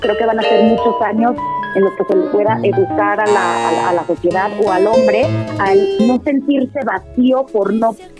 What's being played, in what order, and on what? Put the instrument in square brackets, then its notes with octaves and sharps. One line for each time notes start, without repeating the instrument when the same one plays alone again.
[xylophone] A4 D#5 F7
G#4 A#4 D5 D#5 F5 A5
B5
[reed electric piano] D4
B5
G#6
C6
D#4
D4
A#2
G5
D#4
[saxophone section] A#2
[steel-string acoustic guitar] G#3
E4
C5
A2
D#4
G4
C5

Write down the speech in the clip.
Creo que van a ser muchos años en los que se le pueda educar a la, a sociedad o al hombre al no sentirse vacío por no